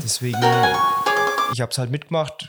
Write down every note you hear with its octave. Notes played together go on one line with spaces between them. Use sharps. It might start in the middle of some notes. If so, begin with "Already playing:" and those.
F#5
F#4 A#4 C#5 G5
F#5
G#5
C#6
G#4 C#5 D6
D6
D6
D6